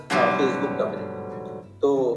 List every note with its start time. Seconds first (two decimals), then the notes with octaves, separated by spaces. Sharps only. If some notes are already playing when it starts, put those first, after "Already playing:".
0.10 G#2 B2 D3 F#3 G3